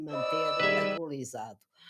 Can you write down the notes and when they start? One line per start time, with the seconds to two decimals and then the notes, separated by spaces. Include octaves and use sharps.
0.12 C5 D5 D#5 B5 E6
0.60 D#3 G3 G#4 B4 E5